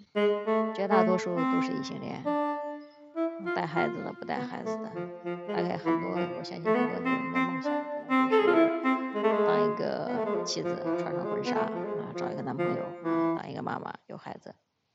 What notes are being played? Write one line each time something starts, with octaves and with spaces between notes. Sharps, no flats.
G#3
A3
A3
C4
D4
E4
F4
F4
B3
A3
F3
F3
G#3
F3
E3
F3
A3
B3
C4
C4
D4
C4
A4
G#4
F4
E4
C4
G#3
A3
G#3
B3
A3
G#3
F3
F3
E3
F3
F3
G#3
B3
A3
F3
G#3
F3
F3
E3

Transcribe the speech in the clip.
绝大多数都是异性恋，带孩子的不带孩子的，大概很多，我相信很多女人的梦想可能就是。当一个妻子，穿上婚纱啊，找一个男朋友啊，当一个妈妈，有孩子。